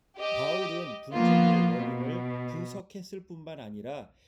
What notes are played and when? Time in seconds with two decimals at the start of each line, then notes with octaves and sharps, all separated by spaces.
0.18 G4 D#5
1.12 F3 A#3 B3 F4
1.79 B2